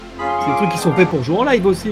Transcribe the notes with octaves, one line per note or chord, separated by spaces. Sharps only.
C#4 F4 G#4 B5
C6
C#6
D6
G#5
G#3 B3 D4 G5
F5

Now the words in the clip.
des trucs qui sont faits pour jouer en live aussi.